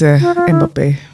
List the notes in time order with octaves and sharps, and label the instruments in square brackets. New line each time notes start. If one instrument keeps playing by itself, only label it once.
[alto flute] F4
F4
E4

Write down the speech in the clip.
eh, Mbappé.